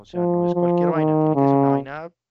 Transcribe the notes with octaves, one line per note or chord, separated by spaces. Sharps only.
F3
F3
D#3
C#3